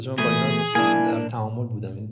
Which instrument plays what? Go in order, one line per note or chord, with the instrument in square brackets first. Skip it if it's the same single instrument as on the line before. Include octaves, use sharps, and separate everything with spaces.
[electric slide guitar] B2 A3 [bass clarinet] E3 [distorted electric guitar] G#4
[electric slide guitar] A#3 D4 [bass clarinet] E4 [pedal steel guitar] G#5